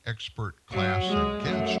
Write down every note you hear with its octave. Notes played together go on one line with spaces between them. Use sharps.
F#3
G#3
F#2 A3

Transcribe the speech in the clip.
expert class against